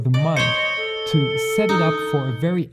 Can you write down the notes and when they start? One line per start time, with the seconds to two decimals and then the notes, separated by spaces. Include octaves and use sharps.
0.14 D5 D#5
0.36 C5 C#5 C#7 G7
0.77 A4
1.69 D#4